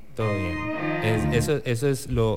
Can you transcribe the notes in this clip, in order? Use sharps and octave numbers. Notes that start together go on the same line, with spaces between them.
D#4 D#5 C6
D#3 F3
D2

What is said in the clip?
Todo bien. Es- eso, eso es lo...